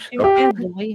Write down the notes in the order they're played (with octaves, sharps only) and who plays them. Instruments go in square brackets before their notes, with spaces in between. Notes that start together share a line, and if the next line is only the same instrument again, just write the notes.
[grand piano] G4